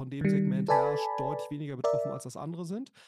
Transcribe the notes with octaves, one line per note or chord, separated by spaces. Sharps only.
D#3 G3
A4 B4 D5 G#5 A5 B5
A#4 D5 E5